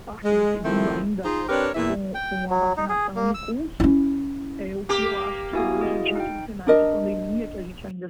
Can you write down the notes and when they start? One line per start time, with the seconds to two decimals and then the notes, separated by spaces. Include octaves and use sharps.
0.24 G#3
0.64 D#3 F3 A3 C4 E4
1.24 D#4 F4 G#4 C5
1.49 C4 D4 G4 A#4 B4 C#5
1.75 E2 A#2 E3 E5
2.14 G5
2.50 F#3
2.77 D#4
2.89 G#4
3.16 A#3
3.34 E6
3.80 C#4 E4
4.89 A#3 G4 D6
5.53 B3 E4 F#4 F5 G#5 D#6
5.81 G#4 D#5
6.16 D#4 G5
6.67 D4 A#4 D#5